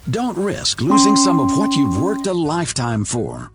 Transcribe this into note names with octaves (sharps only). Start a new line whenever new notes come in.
C#4 C6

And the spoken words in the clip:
Don't risk losing some of what you've worked a lifetime for.